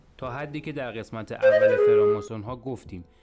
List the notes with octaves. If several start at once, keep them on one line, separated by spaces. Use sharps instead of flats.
C5
D#5
C5
B4
G#4